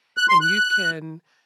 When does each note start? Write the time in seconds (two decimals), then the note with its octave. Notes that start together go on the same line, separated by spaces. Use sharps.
0.17 F#6
0.29 C6
0.41 F#6